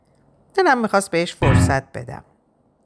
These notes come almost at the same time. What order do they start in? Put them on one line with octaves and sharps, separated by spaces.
B2 G#2 F2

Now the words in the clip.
دلم می‌خواست بهش فرصت بدم.